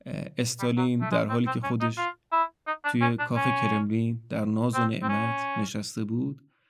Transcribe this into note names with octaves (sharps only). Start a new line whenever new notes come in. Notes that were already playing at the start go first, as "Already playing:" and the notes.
G3
F#3
A3
G#3
C4
C4
C#4
D#4
F4
E4
D#4
D4
C#4
D4
C#4
C4
C4
C#4